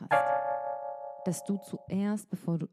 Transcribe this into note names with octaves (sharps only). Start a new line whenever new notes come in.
C#5 D5 F5 G#5 A5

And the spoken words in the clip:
hast. Dass du zuerst, bevor du